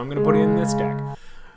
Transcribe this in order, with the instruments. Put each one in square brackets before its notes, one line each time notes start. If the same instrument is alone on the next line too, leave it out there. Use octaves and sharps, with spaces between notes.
[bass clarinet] C#3 [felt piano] G#3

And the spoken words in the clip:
I'm going to put it in this deck."